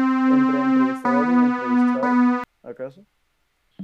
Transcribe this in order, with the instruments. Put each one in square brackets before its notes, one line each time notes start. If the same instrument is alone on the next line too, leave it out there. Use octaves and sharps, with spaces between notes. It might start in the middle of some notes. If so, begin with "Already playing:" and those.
Already playing: [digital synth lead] C4
B3
B3